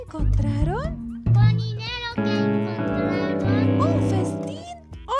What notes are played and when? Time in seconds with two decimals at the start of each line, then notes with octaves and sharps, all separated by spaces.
0.19 G1
0.38 A2
0.61 D3
0.84 A#3
1.26 A#2
1.42 E3
2.18 A2 G#3 C#4
2.79 G2 E3 C#4
3.44 G#2 C4